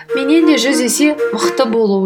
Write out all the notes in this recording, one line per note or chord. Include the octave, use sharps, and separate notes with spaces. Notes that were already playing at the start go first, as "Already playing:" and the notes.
A#4
F4
D#4
F4
A#4
F4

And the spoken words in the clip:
менен де жүз есе мықты болу